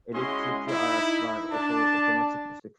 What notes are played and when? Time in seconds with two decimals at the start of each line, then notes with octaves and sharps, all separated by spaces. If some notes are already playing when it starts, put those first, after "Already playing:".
0.13 G#3 C#4 E4 F#4 D#5 C6
0.67 D#4 E4
1.51 D4 A5